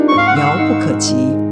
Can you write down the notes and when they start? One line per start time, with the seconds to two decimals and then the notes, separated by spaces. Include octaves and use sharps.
0.08 C#6
0.18 F5
0.27 F#5
0.36 E6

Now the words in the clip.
遥不可及，